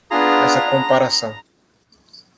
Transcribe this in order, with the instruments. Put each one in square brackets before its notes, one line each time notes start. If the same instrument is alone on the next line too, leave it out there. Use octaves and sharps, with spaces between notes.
[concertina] B3 D4 F4 G#4 A#5